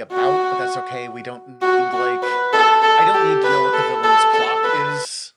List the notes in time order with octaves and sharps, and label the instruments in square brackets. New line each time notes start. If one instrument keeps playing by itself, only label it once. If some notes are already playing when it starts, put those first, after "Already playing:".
[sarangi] F#4
F#4
F#4
B4
A4
A4
G4
B4
A4
A4
A4
B4